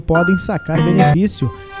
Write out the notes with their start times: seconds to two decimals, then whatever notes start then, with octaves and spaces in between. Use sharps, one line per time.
0.15 F6
0.75 D#3 A#3
0.99 D3 F#3 B3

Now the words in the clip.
podem sacar benefício.